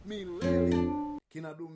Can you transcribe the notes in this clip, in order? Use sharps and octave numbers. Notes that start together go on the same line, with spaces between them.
F2 C4 C#4
D4